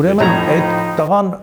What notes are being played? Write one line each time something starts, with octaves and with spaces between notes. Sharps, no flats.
A2 F3 D#4 C#5 A#5